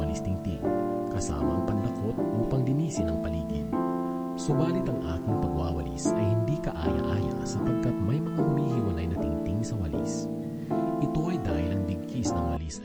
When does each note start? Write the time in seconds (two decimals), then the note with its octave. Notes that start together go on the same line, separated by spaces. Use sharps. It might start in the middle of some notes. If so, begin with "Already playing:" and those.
Already playing: D3 A3 E4
0.62 A#2 G3 D4 F4
1.40 A2 F3 C4 E4
2.17 E3 G3 D4 F4
2.94 E3 A3 E4
3.73 F3 C4 E4
4.50 C3 F3 C4 E4
5.28 D3 F3 C4
6.05 A2 F3 A3 E4
6.83 A#2 G3 C4
7.60 E3 A3 E4
8.37 E3 G3 A#3 F4
9.16 E3 A3 D4
9.93 A2 E3 A#3 D4
10.70 E3 A3 C4 F4
11.47 E3 A#3 D4
12.25 A#2 F3 C4 F4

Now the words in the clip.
walis tingting, kasama ang pandakot upang dinisin ang paligid. Subalit ang aking pagwawalis ay hindi kaaya-aya sapagkat may mga humihiwalay na tingting sa walis. Ito ay dahil ang digkis ng walis